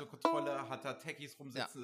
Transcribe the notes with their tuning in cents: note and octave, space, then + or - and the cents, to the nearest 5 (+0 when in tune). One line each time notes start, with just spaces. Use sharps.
E4 +5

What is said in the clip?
so Kontrolle, hat da Techies rumsitzen, ja.